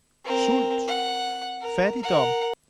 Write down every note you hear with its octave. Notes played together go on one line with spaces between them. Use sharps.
C4 A#4
F#5
A#4
A#4 F#5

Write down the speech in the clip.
Sult, fattigdom,